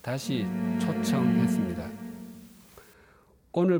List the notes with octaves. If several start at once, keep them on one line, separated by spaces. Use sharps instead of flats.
G#2 F#3 A3 A#3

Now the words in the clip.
다시 초청했습니다. 오늘